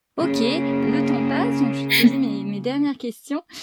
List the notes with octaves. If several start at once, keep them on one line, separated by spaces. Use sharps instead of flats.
C#3 A#3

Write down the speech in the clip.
Ok, le temps passe, donc je vais te poser mes, mes dernières questions.